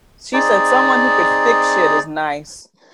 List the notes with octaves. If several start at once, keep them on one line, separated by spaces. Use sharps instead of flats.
C4 D#4 G#4 D5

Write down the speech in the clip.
She said someone who could fix shit is nice.